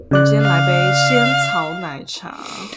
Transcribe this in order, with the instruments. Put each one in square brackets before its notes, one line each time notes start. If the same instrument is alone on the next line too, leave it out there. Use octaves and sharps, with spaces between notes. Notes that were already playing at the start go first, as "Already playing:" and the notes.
[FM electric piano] C#3 D5 F#6
[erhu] F5